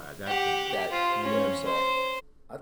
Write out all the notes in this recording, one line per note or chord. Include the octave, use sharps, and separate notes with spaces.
G4 F#5
F4 C5
C#4
C5